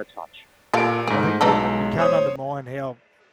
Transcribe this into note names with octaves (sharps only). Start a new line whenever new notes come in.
A#2 G4 A4 F5 D7
G#2 A3 G#4
B1 E3 G#3 D#4 A4
C5 C#5 D#6